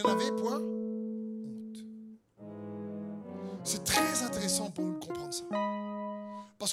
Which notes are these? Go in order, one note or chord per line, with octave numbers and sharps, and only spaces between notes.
A3 B4
G#2 E3 G#3
F#2 G3 B3
F#1 C#3 F3
F#2 A#2 F#3 D#4 G#5
F#1 F#3 C#4
D#4
F4
G#3 D#5 B5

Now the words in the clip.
en avait point honte. C'est très intéressant pour nous de comprendre ça. Parce